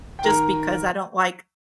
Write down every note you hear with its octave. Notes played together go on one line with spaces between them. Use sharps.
G5
D#3 A#4 A#5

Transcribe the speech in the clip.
just because I don't like,